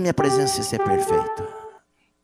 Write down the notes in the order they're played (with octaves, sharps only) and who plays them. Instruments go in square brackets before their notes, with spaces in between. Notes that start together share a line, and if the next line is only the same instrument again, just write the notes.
[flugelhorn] G4
G4
A4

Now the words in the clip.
minha presença e ser perfeito